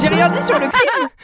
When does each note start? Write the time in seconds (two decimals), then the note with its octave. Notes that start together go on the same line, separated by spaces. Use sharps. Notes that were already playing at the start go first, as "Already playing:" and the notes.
Already playing: G3 G#3 D4 F4 A#4
0.13 F3